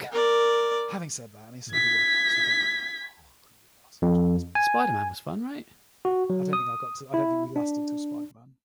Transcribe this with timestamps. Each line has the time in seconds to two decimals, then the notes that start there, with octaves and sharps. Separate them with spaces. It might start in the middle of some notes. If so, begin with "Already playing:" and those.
0.12 A#4 D5
1.73 G#6 B6
4.02 F2
4.55 G#5
6.05 F#4
6.30 F#3
6.53 D#6
7.14 E4
7.56 D4